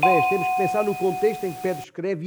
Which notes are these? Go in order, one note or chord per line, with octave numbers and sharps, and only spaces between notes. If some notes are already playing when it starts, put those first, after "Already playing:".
F#5 D#7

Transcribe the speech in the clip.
vez, temos que pensar no contexto em que Pedro escreve